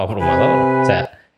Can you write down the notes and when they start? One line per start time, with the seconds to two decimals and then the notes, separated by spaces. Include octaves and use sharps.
0.20 C3 B4 G#5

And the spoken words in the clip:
abrumador. O sea,